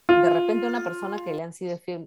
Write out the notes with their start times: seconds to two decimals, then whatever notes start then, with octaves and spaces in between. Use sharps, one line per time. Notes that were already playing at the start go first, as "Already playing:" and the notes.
0.09 F4